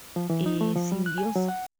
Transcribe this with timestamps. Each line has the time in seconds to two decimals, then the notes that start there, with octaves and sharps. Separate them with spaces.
0.16 F3
0.30 E3
0.46 D#4
0.61 A3
0.76 F3
0.92 G3
1.06 F#6
1.18 G#5
1.36 F#3
1.48 F#5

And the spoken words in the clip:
eh, sin Dios,